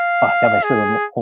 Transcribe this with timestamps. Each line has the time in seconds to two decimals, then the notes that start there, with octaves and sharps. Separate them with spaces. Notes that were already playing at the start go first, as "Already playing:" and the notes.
Already playing: F5
0.64 G#4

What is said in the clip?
あ、やばい、すぐも